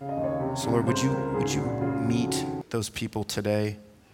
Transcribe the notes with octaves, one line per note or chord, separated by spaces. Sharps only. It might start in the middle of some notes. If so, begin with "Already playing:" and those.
Already playing: C#3 F5
D#5
D#2
C#5
C3
C2
C#3 C5
A#4
C#2
A#4
G#2 G#4
F#4
A#1
F#4
C#3 F4
F2 F#4
D#3 F#4